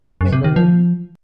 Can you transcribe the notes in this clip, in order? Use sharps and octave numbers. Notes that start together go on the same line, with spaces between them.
F#2
C3
D#3
F3